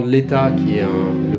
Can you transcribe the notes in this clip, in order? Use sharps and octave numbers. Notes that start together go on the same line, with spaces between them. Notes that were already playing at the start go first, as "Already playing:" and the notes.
F2 D#3 F#3 C4 F#4
F#4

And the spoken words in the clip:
de l'État, qui est un, le